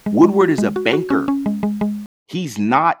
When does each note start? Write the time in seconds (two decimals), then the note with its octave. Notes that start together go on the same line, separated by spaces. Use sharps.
0.06 G#3
0.24 G#3
0.41 F#4
0.58 G#3
0.76 F#4
0.93 F#4
1.10 C#4
1.28 C#4
1.46 G#3
1.63 G#3
1.81 G#3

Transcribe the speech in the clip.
Woodward is a banker. He's not.